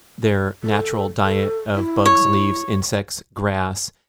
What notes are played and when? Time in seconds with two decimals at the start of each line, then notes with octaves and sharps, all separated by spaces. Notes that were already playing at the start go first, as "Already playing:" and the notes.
0.63 A4
1.23 A4
1.75 E4
2.06 C#5